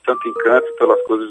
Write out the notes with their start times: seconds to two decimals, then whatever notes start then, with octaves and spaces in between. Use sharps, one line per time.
0.13 D6
0.36 A#4
0.82 B4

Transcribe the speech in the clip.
tanto encanto pelas coisas